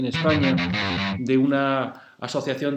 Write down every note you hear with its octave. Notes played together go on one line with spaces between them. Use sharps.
E3
G2
F2
F2
G#2
G2
F2
G2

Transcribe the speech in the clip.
en España, de una asociación